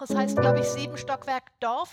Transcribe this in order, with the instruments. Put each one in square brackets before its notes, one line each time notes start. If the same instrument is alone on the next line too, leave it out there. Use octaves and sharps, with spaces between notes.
[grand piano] G#3 C#4
B2 B4 D5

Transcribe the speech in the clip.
Es heißt, glaube ich, Sieben Stockwerk Dorf.